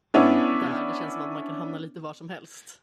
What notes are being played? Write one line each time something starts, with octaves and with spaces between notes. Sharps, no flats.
B3 C#4 D4 E4